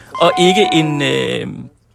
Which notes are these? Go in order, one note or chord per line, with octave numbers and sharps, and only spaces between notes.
C6
F#5
E4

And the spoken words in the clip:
og ikke en... Øh,